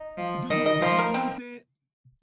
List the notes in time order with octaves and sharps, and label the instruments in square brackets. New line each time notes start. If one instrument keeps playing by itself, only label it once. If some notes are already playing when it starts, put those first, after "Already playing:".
Already playing: [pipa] D#4
[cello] F3
[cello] D#3 [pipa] D#5
[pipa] D#5
[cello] F3 [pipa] C5
[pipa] A#4
C4